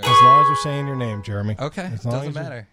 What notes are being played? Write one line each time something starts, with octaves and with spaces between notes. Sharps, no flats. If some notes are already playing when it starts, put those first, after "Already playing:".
G#4 B4 C#6